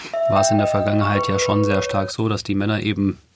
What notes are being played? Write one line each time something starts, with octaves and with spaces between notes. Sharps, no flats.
E5
G5
D#5
C#6
B4
B4
C#5